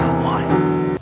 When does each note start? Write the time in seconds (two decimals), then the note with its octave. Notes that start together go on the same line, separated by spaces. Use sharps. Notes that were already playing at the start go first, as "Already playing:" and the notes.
Already playing: E1 E2 C3 E3
0.49 E2 D3 F#3